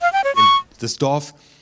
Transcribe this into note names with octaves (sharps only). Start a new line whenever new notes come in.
F5
G5
C#5
C#6